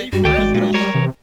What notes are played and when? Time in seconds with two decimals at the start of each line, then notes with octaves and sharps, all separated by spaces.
0.13 G2 G3 F#4
0.25 C#2 D#3 D5 G5
0.39 G#1 G#3
0.55 G2 A#2
0.74 G3 A#4 C#5
0.95 C3 E3